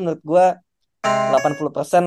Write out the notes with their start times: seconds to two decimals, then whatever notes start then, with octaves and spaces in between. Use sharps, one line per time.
1.04 C3 G#3 C4 A#5
1.37 C#5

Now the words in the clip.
menurut gua 80%